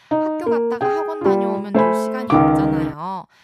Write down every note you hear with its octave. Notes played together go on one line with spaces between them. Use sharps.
D#4
A#3
G#4 G5
G3 F4
A3 C5 G#5 B5
C#2 D#3 D6